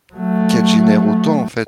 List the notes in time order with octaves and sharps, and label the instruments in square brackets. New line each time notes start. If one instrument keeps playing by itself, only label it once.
[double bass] F#3 A3